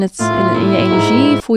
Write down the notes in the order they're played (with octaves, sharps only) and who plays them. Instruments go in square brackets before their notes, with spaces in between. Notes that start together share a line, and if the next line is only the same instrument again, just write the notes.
[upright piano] A2 A3 [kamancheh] F4
[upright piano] A2 A3 [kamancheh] E4
[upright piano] G#2 G#3